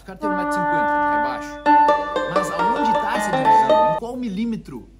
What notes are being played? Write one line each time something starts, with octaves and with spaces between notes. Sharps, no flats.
D4
D4
D5
C5
D5
A#4
D4
D5
G#3
C4
A3
D#5